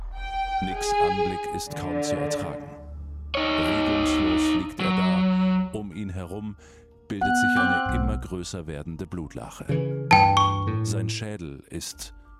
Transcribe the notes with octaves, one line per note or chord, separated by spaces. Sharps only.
G5
G#4
D3
D#4 C#5
F#3
B3 F#5 F#6
C4 D6 F6
B1 G#2
C#3 E3
D2 G2 E3 G5 A5
C#6
A2